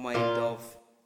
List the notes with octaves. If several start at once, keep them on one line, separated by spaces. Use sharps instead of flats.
A#2 F4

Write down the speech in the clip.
my dove.